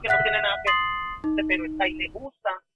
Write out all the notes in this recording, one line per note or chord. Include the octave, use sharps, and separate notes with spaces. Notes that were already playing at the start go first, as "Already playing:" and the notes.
E5 F#5 F#6 B6
C6 D#6 A6 C7 F#7
D#4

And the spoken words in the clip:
que no tiene nada que hacer, pero está y le gusta,